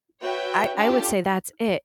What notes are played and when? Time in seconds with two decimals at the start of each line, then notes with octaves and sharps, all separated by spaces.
0.23 F#4 B4 C#5 E5 G5
0.77 C#4 D4 F4 G4 A4 A5